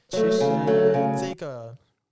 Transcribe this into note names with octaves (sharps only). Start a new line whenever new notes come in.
F#3 A3
C#3
F#3 A3
C#3